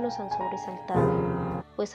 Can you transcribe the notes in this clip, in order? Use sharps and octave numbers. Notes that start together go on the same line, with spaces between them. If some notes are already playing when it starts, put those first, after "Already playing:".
Already playing: F5 G5 G#5 A#5
G#5
A#5
F1 D#2 C#3 F3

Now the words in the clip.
nos han sobresaltado, pues